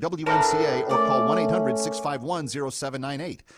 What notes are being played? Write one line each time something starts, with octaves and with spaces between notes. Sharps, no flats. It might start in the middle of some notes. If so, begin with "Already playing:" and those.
A2 D4 A#4 B4 E5
A3 C#4 D5 D6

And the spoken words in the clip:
WMCA or call 1 800 651 0798.